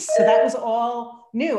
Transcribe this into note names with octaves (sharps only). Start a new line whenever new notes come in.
A#4 D#5 E5